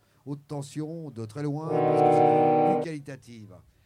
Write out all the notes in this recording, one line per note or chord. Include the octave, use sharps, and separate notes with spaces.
B2 D3 D#3